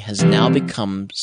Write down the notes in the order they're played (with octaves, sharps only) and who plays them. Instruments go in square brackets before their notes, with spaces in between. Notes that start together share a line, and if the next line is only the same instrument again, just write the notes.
[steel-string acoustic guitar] F2 C3 E3 G3